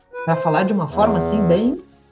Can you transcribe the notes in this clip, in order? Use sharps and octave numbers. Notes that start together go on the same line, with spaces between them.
B4
C5
E2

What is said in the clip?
para falar de uma forma assim bem